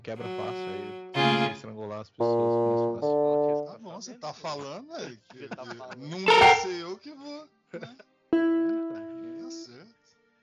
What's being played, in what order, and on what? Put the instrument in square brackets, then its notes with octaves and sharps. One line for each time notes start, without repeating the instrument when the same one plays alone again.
[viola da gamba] F#3
[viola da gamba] C#3 A3 A#3 [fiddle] F4 G#4
[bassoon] A#2
D3
[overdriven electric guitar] A4 A#4
[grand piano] F#5 G5 C7
[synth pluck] E4